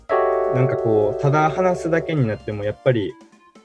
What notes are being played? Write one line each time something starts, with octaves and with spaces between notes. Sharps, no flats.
F#4 G4 A4 C#5 D#5 E5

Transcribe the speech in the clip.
なんかこう、ただ話すだけになっても、やっぱり、